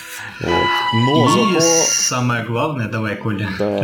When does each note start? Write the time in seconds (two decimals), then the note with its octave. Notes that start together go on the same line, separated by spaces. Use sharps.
0.48 F4 G#5 B5
1.26 D#5 A#5 C#6 F6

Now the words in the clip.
Вот. Но и зато... самое главное, давай, Коля, да.